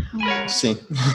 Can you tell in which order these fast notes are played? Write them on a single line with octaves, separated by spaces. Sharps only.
G#5 B5 A#4 C#5 F#5